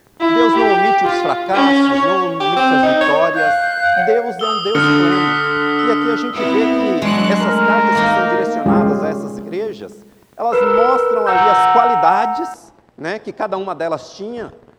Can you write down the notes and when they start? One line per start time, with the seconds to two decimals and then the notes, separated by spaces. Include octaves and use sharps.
0.21 E4
0.55 G4
1.05 F4
1.54 C#4
1.93 C#5
2.40 G4
2.56 C4
2.83 D#4
3.01 C#5
3.36 F5 F#6 G6
3.95 C#5 F#5
4.39 D#6 E6 G7
4.75 D3 D#6 F6 C#7
5.12 B6
5.79 E6
6.33 B3 C4 E4
7.02 F#3 G#3 D4 F#6
7.41 A3 A#4
7.95 A#3 D#4
8.66 G3 G#3 C#4 F4 G4 G#4
10.52 A#4 B4 E6
11.27 F#5 A#5 E6 G6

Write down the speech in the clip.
Deus não omite os fracassos, não omite as vitórias. Deus é um Deus pleno. E aqui a gente vê que essas cartas que são direcionadas a essas igrejas, elas mostram ali as qualidades, né, que cada uma delas tinha,